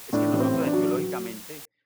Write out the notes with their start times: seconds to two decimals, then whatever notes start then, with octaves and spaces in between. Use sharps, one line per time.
0.13 A2 D4
0.33 A1
0.40 C4
0.54 A1
0.67 D4
0.73 F#3